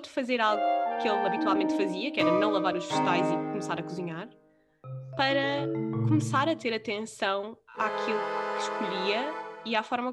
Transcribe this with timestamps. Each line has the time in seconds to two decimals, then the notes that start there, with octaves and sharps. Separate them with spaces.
0.47 D#4 G4 C5 C#5 E5 F5
0.84 A#3 G5 A5
1.37 C4 D4 D#4
2.19 D#4 B4 D5
2.90 D#3 G#3 C4
4.84 C3
5.13 E5
5.30 E4
5.43 A4
5.58 C#3
5.75 A3
5.93 A#2
7.77 E3 G#3 A4 B4 C5